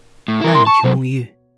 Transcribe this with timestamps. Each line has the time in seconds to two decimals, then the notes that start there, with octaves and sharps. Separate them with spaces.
0.28 A2
0.41 E4 A#4
0.54 C6
0.67 A5 C#6
0.84 C3 F#3 C5